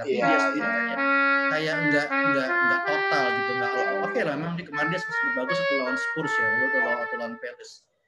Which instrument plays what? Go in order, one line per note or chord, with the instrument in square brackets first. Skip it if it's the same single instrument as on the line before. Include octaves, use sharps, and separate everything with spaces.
[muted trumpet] C#4
A#3
C#4
D4
C#4
F4
G4
A4
A#4
C#5
A#4
A4